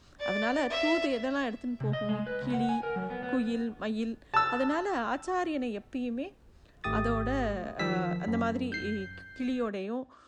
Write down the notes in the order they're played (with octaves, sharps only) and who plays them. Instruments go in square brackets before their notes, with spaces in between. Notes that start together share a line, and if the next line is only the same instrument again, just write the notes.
[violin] D5
E5
[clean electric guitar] C3
D#5
G#3
B4
C#2
F#5
G#5
A#4
F#3
B3
B3
[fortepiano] A5 E6
[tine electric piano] G#1 A3 G4 D#6 A6
D#3 F3 E6 B6
F#2
G6 C7